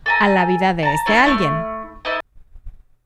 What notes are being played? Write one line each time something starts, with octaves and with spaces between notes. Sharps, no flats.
A4 G#5 A#5
A5 A#5
D4 E4 A4 C#5
A3 E4 F6
D#4 E4 A4 D#5